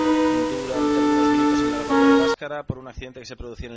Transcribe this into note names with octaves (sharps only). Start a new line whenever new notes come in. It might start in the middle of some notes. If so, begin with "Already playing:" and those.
Already playing: D#4 B4
D4 A4
C#4 A#4